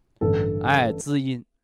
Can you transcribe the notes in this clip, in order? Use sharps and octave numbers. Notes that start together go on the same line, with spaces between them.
A1 G2 D3 A4